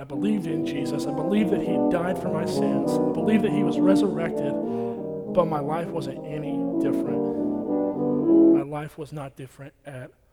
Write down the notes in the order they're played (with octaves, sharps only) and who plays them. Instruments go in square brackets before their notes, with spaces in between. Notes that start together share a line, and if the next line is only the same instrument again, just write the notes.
[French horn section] D3 G3 B3 D4
G#2 D#3 G3 B3 E4
D#3 G3 B3 E4
C3 E3 G3 C4 D#4
A2 F3 A#3 D#4
B2 G#3 B3 D4
E2 C3 F3
G#2 D#3 F#3
C#3 E3 G#3
F#2 D#3 F#3 B3 D4
G#2 D#3 G3 A#3
D3 G3 A#3
C#3 F#3 A#3 D4
G2 D3 F#3 A3
G2 E3 A3 D4
A#2 G3 A#3
F#2 D#3 G3
C3 D#3 G#3
F2 C#3 F3 G#3
F2 C#3 E3 G3
D#3 G3 C4 D#4
C3 F3 A#3 C#4
B2 F#3 A3 C#4 E4
D3 G3 A#3
E2 B2 F#3 A3 D4
B2 G3 B3 D4
F#2 D3 G3 B3
E2 B2 G#3 C#4 E4